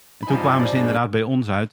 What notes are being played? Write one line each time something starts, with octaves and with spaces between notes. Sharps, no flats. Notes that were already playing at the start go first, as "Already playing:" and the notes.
B5
G2 F3 C4 D#4 G#5
G#5
D5
B2 G#3 D4